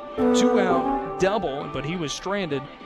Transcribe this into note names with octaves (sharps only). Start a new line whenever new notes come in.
B3 C4 A4
C4 G4
C#4